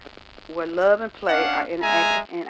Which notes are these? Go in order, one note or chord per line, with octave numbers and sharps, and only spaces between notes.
C#4 D4 F5 F#5
G#3 E5 G#5 A#5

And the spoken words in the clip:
where love and play are interactive. And